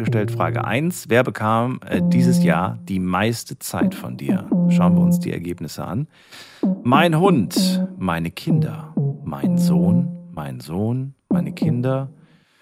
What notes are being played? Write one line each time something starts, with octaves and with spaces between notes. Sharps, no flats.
A#2
F3
F#3
F#3
F3
F#3
F#3
F3
F#3
D#3
C#3
F3
F3
D#3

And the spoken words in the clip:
gestellt. Frage 1: Wer bekam äh, dieses Jahr die meiste Zeit von dir? Schauen wir uns die Ergebnisse an. Mein Hund, meine Kinder, mein Sohn, mein Sohn, meine Kinder,